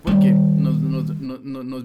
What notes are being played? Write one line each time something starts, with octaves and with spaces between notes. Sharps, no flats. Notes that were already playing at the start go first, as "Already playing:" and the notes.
D#3 G3